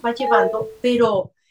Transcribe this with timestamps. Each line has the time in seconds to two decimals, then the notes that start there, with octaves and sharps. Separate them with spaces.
0.20 G#5
0.27 A#4
0.34 E5
0.41 A4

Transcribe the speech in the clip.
va llevando, pero,